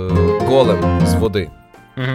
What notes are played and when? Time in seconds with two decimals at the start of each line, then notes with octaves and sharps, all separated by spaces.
0.09 F2
0.15 G#4 C5
0.28 G#3
0.40 F4 A#4
0.46 C3
0.64 F3 D#4 G#4
0.82 F2 C4 F4
1.00 F2 A#3 D#4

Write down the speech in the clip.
Голем з води.